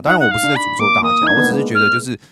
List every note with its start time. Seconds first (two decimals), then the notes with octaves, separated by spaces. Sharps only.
0.07 D#4 F#5
0.20 F#5
0.31 F5
0.43 D4
0.56 B5
0.79 A#3 D6
1.03 A#3 D#6
1.23 D#4
1.27 D4 G#6
1.37 B3
1.44 A#3
1.51 G#3
1.75 F6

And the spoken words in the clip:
当然我不是在诅咒大家，我只是觉得就是